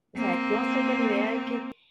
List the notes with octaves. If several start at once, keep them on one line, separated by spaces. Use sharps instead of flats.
A#3 C4